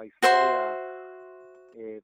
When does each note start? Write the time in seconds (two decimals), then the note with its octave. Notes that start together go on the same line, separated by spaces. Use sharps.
0.22 F#4 C5 E5 C6